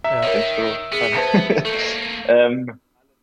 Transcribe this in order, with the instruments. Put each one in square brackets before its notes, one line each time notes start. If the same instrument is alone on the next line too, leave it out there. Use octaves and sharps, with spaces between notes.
[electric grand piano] E5 [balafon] A#5
[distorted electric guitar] D#3 [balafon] A#4 C#5
[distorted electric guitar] B3 [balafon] G#4
[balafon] B4 C5 A5
[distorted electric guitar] A3 A#3 [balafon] A4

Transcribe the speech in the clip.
ja. kennst du. ähm,